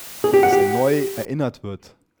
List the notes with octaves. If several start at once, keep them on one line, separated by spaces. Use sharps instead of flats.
G#4
G4
F#5
G4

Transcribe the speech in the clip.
dass er neu erinnert wird,